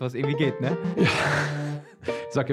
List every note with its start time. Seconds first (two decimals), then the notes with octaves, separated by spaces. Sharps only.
0.24 A4
0.34 A#4
0.42 E3 A4 C5
0.64 E3
0.70 G4 A#4
0.84 F3
0.97 F3 G4 A#4
1.05 E3
1.26 D3
2.08 A#4 D5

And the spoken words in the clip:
was irgendwie geht, ne? Ja. Ich sage